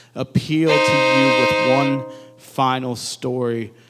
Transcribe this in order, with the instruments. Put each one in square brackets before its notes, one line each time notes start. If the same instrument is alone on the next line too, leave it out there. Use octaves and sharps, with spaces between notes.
[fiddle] D#4 C5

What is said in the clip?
appeal to you with one final story